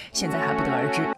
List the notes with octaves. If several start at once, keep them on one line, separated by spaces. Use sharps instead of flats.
A3 C#4 F#4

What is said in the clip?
现在还不得而知。